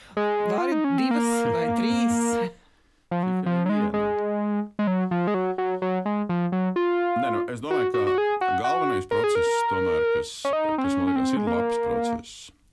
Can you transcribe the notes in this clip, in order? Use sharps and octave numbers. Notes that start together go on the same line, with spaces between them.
G#3
F4
D#4
C#4
C4
A#3
F3
F#3
F3
F#3
G#3
G#3
G#3
F#3
F3
G#3
F#3
F#3
F#3
G#3
F3
F#3
F4
F#4
F#4
F#4
G#4
F#4
F#4
A#4
G#4
A#4
C#4
D#4
C4
C#4
C#4
C4
G#3
A#3